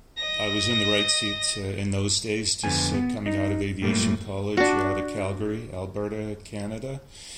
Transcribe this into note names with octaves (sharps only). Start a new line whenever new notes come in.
D#5 A#6
F2 D3 B3 G#5
B3
D#4 D#5
F#2 A2 G3 A3 A#3
D4 F#4